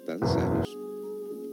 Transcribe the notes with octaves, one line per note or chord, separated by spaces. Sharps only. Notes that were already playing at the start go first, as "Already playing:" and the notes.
F#1 E2 B2